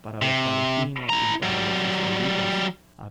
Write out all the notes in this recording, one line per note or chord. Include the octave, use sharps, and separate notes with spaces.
C3
E4 A#5
F#3 G3